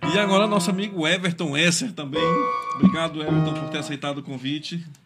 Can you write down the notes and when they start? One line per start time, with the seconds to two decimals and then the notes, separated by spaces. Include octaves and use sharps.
0.03 F3 E4
2.15 B4 C#6 D6
3.28 D#3 D#5